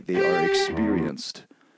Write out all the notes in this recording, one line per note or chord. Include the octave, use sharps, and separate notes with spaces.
G4
E2